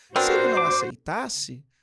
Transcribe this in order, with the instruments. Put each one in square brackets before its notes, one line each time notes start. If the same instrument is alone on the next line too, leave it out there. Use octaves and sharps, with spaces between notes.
[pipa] B3 C4 D4 [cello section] F#4 C5 [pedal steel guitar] A#4
[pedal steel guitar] D6